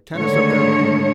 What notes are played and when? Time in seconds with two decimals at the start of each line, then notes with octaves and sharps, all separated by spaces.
0.14 G#2 D3 D#3 G#3 A3 C#5